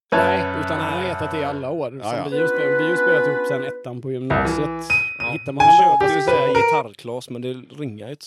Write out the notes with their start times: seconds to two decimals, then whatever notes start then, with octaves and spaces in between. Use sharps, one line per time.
0.12 F#2 B4 C#5 E5 A5 G#6
2.33 B3 C#4 D4 F4 B4
4.30 C2
4.45 E3
4.90 D#7
5.20 D#7
5.60 G#5
6.01 G4
6.28 B4
6.55 A#4